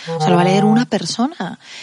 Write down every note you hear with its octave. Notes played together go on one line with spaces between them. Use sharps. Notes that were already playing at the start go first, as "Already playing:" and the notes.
E3
D#3
D3
D#3